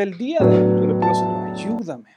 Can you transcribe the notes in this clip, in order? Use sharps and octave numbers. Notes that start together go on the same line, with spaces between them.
A2 F#3 B3 D4
A5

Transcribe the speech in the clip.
el día de hoy yo le pido, Señor, ayúdame,